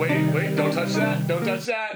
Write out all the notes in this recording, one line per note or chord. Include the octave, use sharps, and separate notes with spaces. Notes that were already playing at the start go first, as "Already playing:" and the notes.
Already playing: C3 D#3 G3
D4
D#4
D4
D#4
D4
A#3